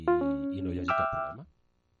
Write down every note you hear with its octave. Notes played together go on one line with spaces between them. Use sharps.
F4
C#4
E5 G5 D6 E6 F6